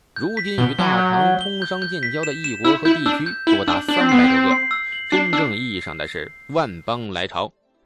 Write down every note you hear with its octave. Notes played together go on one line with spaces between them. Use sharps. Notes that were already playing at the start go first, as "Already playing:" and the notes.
G6
B6
B2 G7
F#3 G7
G6
G7
G7
G6
G6
B6
E7
E7
E4 E6
E4 G6
D4 E6
G6
E4 F#7
D4 E6
D4 F#7
C4
B3 C7
C4
G6
C7
E6
F#7
D4 C7
D4 E6